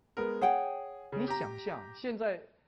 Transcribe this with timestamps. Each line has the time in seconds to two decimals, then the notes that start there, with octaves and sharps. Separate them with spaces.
0.17 G#3 B3 A#4
0.41 G#4 C#5 F#5 G5
1.12 C#3
1.28 G4 A#5